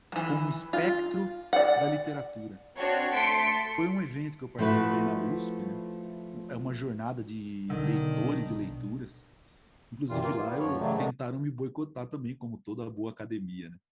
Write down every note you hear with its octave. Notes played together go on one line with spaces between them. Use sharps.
E3 F#3
F4
D5 F#5
C4 D4 F#4 C5 C#5
A3 A5 C6 B6 C#7 D7
F3 A3 E4 F#4 B4
B1 D3 D#3 D4
F#2 E3 G3 F4
A#3 F4
G3 B3
F#2 F3 C#5
A2 C#3 E3 F#3 G3 A3
A#2 G#3 A3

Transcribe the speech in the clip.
como espectro da literatura. Foi um evento que eu participei na USP, né? É uma jornada de leitores e leituras. Inclusive lá eu tentaram me boicotar também, como toda boa academia, né?